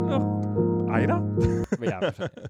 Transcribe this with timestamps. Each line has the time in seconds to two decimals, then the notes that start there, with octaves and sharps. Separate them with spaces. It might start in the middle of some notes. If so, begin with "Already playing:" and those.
Already playing: G#2 F3 A#3
0.15 G#2
0.55 F3 A#3
0.96 G#2
1.37 F3 A#3